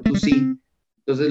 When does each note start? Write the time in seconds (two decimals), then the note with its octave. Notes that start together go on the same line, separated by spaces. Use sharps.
0.06 A3
0.14 G3
0.23 G#3
0.32 C4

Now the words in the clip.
tú sí. Entonces,